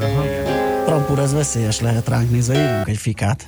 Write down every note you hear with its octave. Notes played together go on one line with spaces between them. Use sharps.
C#3 C6
G#3 C4 G4 G#4
F#4 E5 G5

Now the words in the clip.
Aha. Igen. Trump úr, ez veszélyes lehet ránk nézve, írjunk egy fikát.